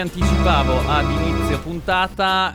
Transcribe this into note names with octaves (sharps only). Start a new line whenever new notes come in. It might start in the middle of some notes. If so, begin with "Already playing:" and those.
C#2 G2 E4 E5 C#6 D#6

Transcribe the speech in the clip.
anticipavo ad inizio puntata,